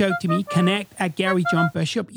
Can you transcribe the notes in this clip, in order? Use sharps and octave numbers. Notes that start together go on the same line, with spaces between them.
F5
D#5
D5
C#5
F5
F5